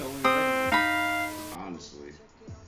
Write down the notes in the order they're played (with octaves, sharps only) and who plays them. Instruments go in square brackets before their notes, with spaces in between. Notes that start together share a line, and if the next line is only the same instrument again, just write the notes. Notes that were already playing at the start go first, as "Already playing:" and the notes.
[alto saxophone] C4 [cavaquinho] D#6
[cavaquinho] D#4 B5 [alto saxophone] F5